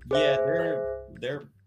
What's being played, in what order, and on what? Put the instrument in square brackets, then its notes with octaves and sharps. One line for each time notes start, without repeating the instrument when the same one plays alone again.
[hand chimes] G#4 C5 E5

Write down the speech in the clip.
yeah they're but, they're